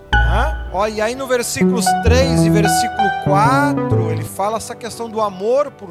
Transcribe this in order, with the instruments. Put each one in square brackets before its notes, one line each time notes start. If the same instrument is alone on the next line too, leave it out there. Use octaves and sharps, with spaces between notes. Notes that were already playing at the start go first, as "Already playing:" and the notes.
[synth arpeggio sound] A#1 G#5 F#6
[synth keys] F#3
F#5
E2
E3
E3
F#5
G5
D3
C#3
B3
A2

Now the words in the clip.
Ah, e aí no versículos 3 e versículo 4, ele fala essa questão do amor por